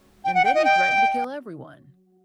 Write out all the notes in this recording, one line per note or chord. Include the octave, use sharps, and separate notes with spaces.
G5
F#5
G5
D#5
G5